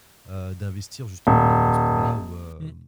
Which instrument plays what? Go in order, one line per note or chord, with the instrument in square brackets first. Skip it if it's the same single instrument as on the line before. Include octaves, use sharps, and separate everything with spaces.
[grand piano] D#1